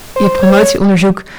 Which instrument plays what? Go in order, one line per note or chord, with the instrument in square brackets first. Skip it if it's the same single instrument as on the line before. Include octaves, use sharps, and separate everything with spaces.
[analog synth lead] C5
C#5
C5
C#5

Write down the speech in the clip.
je promotieonderzoek